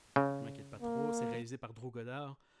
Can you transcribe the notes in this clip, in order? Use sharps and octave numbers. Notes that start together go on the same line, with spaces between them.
C#3
A#3